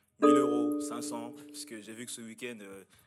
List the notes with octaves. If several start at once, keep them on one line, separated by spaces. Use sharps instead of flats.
D4 G#4 A4 D5 D#6